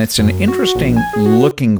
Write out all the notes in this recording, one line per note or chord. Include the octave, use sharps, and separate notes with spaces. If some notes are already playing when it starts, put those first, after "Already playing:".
F#2
F#4
A#1
G#5
G#4
F#4